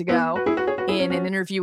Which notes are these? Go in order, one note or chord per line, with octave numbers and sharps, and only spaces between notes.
B3 E4
F#4 B4
E4 G#4
F#4 B4
G#4 C#5
F#4 B4
E4 G#4
C#4
C#4 F#4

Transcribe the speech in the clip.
ago, in an interview